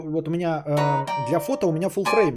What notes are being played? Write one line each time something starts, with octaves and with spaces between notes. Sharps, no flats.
D#4 B4 C#5 A#5
D5 G5 A#5
D5 G#5 C6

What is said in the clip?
вот у меня э, для фото у меня full frame